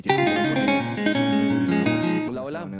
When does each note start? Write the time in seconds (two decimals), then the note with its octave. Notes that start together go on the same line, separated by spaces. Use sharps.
0.09 C#3 G4
0.18 F4
0.26 G#3 D#4
0.36 F4
0.44 C#3 D#4
0.56 C4
0.62 G#3
0.68 C#4
0.80 A#2
0.97 G#3
1.06 D#4
1.15 A#2 C#4
1.33 G#3
1.50 A#2
1.68 F3 G#3
1.86 A#2 D#4
2.03 F3 G#3